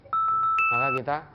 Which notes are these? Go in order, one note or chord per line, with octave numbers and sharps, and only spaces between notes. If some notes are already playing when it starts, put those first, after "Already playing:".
E6
E6
E6
E7
E7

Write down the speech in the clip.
Maka kita